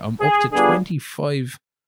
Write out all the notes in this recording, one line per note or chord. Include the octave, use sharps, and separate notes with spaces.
G#4
D3 G3 B3 D4 F4 G#4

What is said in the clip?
I'm up to 25